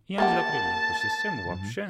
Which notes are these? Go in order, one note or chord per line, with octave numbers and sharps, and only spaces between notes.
A#3 G4 F#5 A5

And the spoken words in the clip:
и они закрыли эту систему вообще,